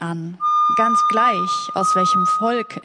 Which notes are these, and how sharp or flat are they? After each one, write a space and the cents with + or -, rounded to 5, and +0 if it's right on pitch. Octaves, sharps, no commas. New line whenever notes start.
D#6 -45
D#6 +10